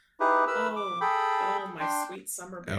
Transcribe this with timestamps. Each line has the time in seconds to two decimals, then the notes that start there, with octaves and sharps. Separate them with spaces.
0.20 D#4 E4 G4 G#4 B4
0.47 A#4 B4 B5 E6
0.76 D6
1.01 G#4 A4 G5 B5
1.80 D4 G5 C6